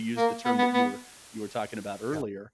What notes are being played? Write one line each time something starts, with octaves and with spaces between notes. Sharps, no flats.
A#3
B3
B3
B3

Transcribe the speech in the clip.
use the term that you were you were talking about earlier.